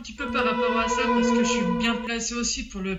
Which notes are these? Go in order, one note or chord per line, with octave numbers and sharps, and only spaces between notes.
A#3 B4